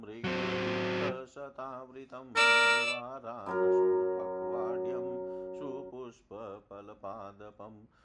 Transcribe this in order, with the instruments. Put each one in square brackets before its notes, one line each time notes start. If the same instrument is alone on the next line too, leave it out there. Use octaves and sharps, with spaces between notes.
[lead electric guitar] F#3 C4
[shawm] A#4 [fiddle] D5 E6
[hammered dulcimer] F#2 F#3 A#4